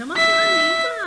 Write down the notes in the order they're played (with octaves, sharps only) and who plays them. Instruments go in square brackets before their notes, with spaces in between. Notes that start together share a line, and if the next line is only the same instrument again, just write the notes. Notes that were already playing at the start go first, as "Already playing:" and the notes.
[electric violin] E5 B6